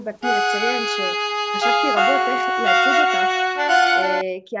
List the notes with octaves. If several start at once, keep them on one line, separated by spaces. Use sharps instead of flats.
G#4 F#5
G#4 F5
F#4 F5
F5
D4
F4 F#5
D4